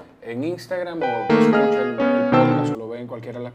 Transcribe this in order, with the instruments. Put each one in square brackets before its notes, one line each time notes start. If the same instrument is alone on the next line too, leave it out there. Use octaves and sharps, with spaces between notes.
[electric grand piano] B4 G5
D#3 A3 A#3
G#4 D#5 F5 F6
B3 C#4 C#5
B2 D#3 C5 G5 A5 E6
D3